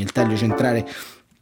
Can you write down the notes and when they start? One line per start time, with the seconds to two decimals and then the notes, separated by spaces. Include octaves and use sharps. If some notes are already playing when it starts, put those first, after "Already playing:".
0.17 E4 G4 B4 D5
0.49 C#4 F4 A4 D5 F#5